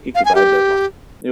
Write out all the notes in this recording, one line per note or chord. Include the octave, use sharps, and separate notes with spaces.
F5
G#5
G4